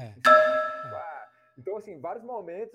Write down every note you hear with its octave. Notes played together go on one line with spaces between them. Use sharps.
D#5 E6 G#6 A6